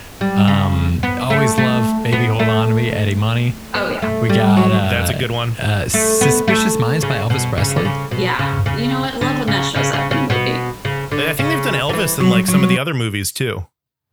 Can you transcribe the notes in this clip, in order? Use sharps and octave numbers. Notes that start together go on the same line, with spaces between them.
G3
C#3
B3
A3
A3
B3
A3
B3
A3
G3
F#3
A3
B3
A3
C#3
B2
C#3
D3
C#3
B2
C#3
C#3
D3
C#3
C#3
C#3
C#3
B2
C#3
D3
C#3
D3
E3
F#3
F#3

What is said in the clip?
um always love baby hold on to me eddie money Oh yeah. we got uh That's a good one. uh suspicious minds by elvis presley Yeah. You know what? Love when that shows up in a movie. I think they've done Elvis in like some of the other movies too.